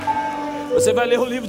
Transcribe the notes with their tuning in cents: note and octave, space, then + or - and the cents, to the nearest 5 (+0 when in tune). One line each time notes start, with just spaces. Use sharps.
A5 -10
B4 +10